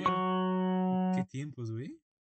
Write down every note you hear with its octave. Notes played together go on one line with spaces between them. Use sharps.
F#3 C#6